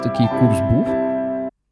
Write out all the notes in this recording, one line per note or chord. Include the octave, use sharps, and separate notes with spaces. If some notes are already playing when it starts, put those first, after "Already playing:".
Already playing: C3 G3 C4 E4 D6 E6
G5
A5
C3 G3 C4 E4 B5
C3 G3 C4 E4 A5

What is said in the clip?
такий курс був,